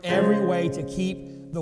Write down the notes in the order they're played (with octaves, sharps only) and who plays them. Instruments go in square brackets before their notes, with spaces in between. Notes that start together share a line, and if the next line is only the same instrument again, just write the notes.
[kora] C#3 F3 G#3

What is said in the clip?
every way to keep the